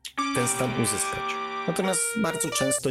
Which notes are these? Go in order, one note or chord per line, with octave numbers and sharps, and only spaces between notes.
C#4 D6
G4 C#5
A#4
D5